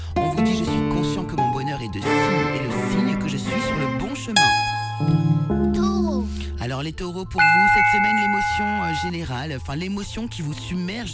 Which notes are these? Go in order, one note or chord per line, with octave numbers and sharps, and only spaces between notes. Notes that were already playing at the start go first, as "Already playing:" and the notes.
F4
A3
D3
G#5
D3 D4 A4 C5
B2 G3
D2 C4 C5
G#5
D3 E3
G#3 F4
G#5 F#6 C7 E7
C#7